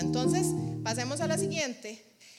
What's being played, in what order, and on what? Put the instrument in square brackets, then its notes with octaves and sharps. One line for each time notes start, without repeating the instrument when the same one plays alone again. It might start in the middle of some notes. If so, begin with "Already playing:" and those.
Already playing: [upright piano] D#2
D#3 F4
A#2
A#2
G#1 F4
G4